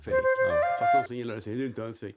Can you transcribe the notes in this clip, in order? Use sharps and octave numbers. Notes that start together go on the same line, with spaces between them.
C5
C5
C5
D5
F5
F5